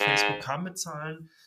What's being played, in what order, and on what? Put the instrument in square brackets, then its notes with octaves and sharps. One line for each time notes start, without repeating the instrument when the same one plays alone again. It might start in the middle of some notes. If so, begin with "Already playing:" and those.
Already playing: [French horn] G#2